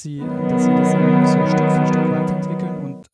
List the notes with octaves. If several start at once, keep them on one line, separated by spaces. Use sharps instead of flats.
D#3 F#3 B3